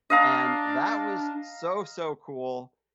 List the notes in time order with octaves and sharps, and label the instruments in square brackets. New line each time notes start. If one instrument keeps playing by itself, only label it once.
[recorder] D4 [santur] D#5 F5 A#5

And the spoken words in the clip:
and that was so, so cool.